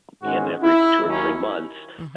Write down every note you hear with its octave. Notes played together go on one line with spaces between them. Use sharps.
G#2 D#3 G#3 C#4 F#4
E4
D#2 D#3 F#3 A#3 C#4